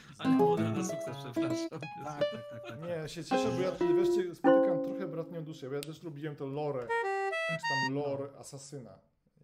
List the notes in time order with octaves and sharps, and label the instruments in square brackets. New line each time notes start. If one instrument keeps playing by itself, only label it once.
[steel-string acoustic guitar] C4
G#4
A2
F#3
E5
C#3
E4
E4
[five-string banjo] G#5
D5
C4 G#4 C5
[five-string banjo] E4 [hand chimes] F4
[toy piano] C#4 E4 C5 C6
[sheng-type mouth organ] A#4
G4
E5
A#5